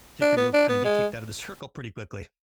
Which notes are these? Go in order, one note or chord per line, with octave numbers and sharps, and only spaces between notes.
D4
B3
D4
B3
G#3